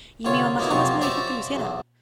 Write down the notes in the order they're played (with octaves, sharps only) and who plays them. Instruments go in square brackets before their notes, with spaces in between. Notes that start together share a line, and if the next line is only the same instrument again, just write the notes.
[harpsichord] C2 D3 F4 C#5
B2 A#3 B3 D#4 E4
F2 C3 F#3 F4 C#6
C5 D5 E5 A5 A#5 C#6
B1 E2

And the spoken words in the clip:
Y mi mamá jamás me dijo que lo hiciera.